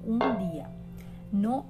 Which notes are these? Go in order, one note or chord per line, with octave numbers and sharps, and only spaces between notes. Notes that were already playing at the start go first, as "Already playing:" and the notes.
C5 E5 F5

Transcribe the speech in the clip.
un día. No